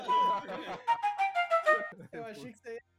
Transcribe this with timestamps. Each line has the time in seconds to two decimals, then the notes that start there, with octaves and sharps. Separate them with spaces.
0.08 B5
0.88 A#5
1.03 G#5
1.19 G5
1.35 F5
1.51 E5
1.66 D#5